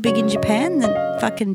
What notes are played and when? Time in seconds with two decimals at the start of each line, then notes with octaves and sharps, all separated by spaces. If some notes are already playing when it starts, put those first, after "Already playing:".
0.06 C#3 F#3 C#5
0.30 C#5
0.36 D#5
0.84 D#5
0.95 F5
1.18 D#5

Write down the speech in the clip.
Big in Japan, the fucking